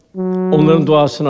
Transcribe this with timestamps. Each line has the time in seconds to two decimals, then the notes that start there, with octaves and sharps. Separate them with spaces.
0.17 F#3